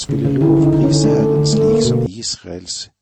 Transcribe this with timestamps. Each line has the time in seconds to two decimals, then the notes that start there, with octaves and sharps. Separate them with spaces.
0.09 C#3
0.25 C#3
0.41 D3 E4
0.57 D3
0.62 D#4
0.73 D3
0.83 C#4
0.89 D3
1.04 A3 D4
1.20 A3
1.36 D3
1.53 A3
1.68 A#3
1.84 B2